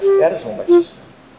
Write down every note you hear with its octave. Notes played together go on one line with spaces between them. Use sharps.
G4
F4